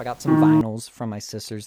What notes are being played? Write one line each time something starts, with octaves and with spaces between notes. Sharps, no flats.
D#3